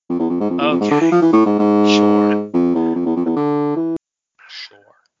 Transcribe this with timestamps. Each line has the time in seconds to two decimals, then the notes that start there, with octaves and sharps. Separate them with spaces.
0.09 F2
0.19 E2
0.30 F2
0.40 G#2
0.50 F2
0.60 E2
0.71 F2
0.81 G#2
0.91 D3
1.01 E3
1.12 F3
1.22 E3
1.32 A2
1.46 G#2
1.59 G#2
2.54 F2
2.75 E2
2.95 F2
3.06 E2
3.16 F2
3.26 E2
3.36 D3
3.76 E3